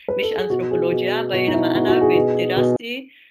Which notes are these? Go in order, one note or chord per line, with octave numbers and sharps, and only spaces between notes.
B4
A4
G#4
B2 F#4
G#4
B2
B2 F#4
D#4
E4
B2 F#4
F#4
G#4
B2
B2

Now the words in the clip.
مش انثروبولوجيا بينما أنا بدراستي